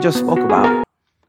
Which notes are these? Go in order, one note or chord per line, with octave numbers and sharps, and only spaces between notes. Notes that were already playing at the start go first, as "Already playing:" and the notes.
Already playing: F#4
B3
F#4
G#4
B3
A#4